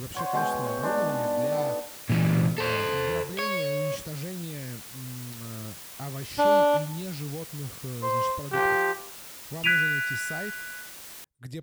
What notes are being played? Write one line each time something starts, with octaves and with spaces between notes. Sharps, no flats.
C5 C#5 F#5
B2 G#3 G5
C#5 E5
G#3 D4 D#4
A5
B3 A4
A#2 E3
A4 C5
C#5
D4
C5
F3 G4
F#6 G#6 B6 D7 D#7 F7